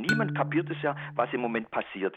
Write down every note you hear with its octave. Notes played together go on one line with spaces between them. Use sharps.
D3 F#6